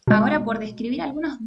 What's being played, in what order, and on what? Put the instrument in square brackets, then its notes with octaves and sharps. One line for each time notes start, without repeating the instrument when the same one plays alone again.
[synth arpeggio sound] B2 G#3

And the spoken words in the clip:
ahora por describir algunos